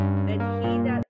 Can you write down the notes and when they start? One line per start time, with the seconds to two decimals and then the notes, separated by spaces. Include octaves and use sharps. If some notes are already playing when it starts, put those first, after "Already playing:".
Already playing: G2 C#4
0.17 G2
0.40 A#3
0.64 A#2